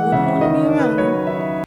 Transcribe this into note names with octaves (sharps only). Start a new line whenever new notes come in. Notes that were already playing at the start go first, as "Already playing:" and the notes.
Already playing: E3 G#3 F#5
C#3 E5
D#3 D#5
C#4
B4
F#3 C#5
D#3 E5